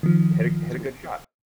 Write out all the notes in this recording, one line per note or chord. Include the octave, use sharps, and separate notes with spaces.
D#3 F3